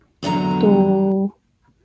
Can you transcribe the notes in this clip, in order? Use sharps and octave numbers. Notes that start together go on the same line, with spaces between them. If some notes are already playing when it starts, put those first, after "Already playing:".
E2 D3 F#3 A#5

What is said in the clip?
또